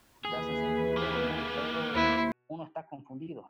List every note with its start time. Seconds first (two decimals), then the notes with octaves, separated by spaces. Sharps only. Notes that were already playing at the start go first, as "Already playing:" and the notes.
0.25 D#2 E3 G#4 B4
0.97 A#3 B3
1.94 D#2 E4 C5